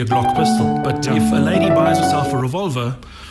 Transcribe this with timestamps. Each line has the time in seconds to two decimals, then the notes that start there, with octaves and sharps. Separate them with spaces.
0.11 B2 G5
0.24 G5
0.36 A3 F#5
0.60 D3
0.83 D3
1.07 A3
1.31 F#2
1.54 E3 E5
1.64 D5
1.70 E5
1.78 F#2
1.86 F#5
2.03 C#3 F#5
2.25 C#3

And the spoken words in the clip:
a Glock pistol. But yeah. if a lady buys herself a revolver,